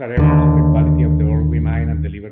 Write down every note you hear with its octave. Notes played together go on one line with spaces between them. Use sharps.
D#2 D3